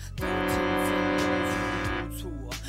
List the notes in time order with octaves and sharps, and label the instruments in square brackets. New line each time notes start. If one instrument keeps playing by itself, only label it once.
[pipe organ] G2 B3 E4 [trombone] F#3 [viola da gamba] D4 C5